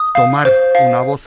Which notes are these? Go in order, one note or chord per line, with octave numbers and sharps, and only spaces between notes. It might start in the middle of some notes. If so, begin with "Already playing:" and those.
Already playing: D#6
F5
C5
F5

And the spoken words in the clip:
tomar una voz